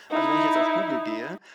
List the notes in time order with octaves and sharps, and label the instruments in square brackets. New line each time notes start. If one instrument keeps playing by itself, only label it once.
[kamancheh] D#4 E4